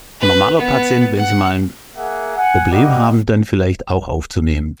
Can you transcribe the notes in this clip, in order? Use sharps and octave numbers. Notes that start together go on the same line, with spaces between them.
B4
B3
F#5
A#3 G#4 E5 F#5
F#5 G#5
G3 A#3 C4 G4 D#5 F#5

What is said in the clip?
normaler Patient, wenn sie mal ein Problem haben, dann vielleicht auch aufzunehmen.